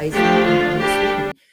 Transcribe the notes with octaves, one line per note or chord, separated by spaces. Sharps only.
F3 A3 D4 G4
F4
G3 D4 G4